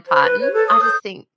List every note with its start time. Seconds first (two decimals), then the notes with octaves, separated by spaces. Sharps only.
0.08 C5
0.22 B4
0.40 C#5
0.53 A4
0.67 D#6
0.82 G6